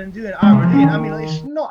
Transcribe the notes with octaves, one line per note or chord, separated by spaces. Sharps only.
G#3
C3
F3
C#4
D#3